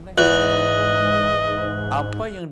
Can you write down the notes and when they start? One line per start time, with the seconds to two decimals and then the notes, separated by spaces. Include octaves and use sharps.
0.18 E2 G#2 D#5 F#6 F#7